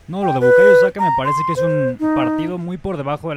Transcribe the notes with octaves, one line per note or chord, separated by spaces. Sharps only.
G5
B4
A#5
C6
C5
D#4